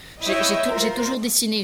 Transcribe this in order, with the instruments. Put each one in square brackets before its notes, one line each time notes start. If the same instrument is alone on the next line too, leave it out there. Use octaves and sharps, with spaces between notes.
[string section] E4 C#5 D#5 E5 G5
F4 A#4 C5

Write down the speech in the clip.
j'ai j'ai tou- j'ai toujours dessiné.